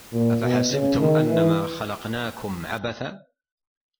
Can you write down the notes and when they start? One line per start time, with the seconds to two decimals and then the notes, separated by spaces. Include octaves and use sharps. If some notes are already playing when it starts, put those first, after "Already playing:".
0.12 A#2
0.41 B2
0.70 C#3
0.99 D#3
1.27 E3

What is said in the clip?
أفحسبتم أنما خلقناكم عبثا؟